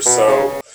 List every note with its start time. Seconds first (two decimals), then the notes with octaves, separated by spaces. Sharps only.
0.06 B2
0.28 C#3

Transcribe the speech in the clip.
So